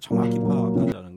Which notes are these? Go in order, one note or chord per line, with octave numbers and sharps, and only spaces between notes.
A#2 F#3 A#3
A#2 F#3 A#3
C3 F3 A#3 C#4